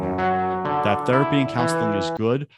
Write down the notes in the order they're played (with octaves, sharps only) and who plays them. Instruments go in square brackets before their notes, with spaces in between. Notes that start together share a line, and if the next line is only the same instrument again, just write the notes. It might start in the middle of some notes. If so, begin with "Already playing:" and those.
Already playing: [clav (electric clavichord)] F#2
F#3
D3
E4
E3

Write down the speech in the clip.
there. That therapy and counseling is good,